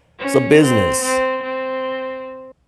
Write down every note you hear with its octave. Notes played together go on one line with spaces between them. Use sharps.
C#4
C4
C4
C4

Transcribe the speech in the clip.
It's a business.